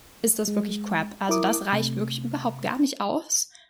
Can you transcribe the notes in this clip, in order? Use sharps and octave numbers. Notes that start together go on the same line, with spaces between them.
G#3
E4 A#4 D6 D#6
C3 A3